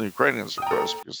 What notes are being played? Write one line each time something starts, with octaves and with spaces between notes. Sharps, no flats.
A4 G5 A#5 D#6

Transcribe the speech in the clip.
the Ukrainians, of course, because